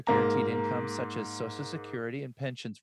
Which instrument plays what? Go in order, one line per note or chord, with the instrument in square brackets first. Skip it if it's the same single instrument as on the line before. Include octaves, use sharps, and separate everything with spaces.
[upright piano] G#2 A#3 A#5